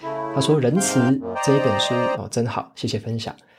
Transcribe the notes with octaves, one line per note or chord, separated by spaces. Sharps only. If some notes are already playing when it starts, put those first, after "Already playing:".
C#3 A3 E4
G#2 C3 F5 G5 C6 G6
F#2 A#2
C5 D5 D#5 G5 A#5